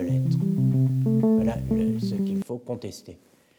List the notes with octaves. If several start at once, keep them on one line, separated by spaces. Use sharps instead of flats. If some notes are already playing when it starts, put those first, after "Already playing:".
Already playing: C4
C3
E3
G3
C3
C3
C3
A3
A3
C2
C2
A3
A#2
G3
G3